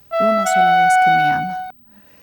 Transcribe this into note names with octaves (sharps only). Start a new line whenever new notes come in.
E5
F#5